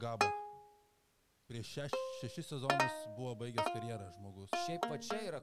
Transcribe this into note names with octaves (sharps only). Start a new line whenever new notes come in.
G#4
C5
F4
D#4
D#4
F4
F4
A#3
A#3